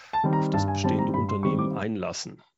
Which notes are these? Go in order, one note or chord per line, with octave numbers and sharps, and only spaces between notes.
A5
D#3 G3 C4
A#5
G2 A5
G#5
D#3 G3 C4 A5
A#5
G2 B5
C6
D#3 G3 C4 C#6
D6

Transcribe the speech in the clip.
auf das bestehende Unternehmen einlassen.